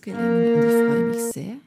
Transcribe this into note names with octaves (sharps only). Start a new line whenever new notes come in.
A#3 A#4